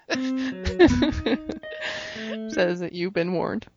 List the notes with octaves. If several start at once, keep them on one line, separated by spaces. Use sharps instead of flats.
C4
F#3
B3
D#4
D#5
A3
D#4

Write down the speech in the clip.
Says that you've been warned.